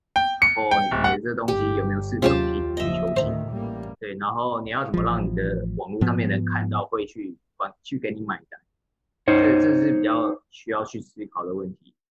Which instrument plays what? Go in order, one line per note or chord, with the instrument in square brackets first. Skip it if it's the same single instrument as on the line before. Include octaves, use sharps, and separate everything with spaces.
[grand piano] G5
C#7
G5
D1
F#5
[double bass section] G1 [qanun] G4
[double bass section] D#2 F#3 [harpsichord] C3 G#3 C#4 [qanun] F4 G4 A5
[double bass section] F#1 F3 [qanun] D#5 E5
[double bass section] D2 A2 D#3 [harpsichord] C5 A#5
[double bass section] A1 G3 A#3
[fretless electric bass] A1 F3
G#2 F3 B3
[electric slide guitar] D#4 C5 C#5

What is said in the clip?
然后你的这东西有没有市场性、需求性？对，然后你要怎么让你的网络上面的人看到会去管去给你买单？这这是比较需要去思考的问题。